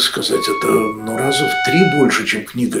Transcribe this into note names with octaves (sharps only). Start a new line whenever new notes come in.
C#6
F#5